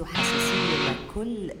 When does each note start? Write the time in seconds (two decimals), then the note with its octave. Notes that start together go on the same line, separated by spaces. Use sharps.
0.15 F#3 A#3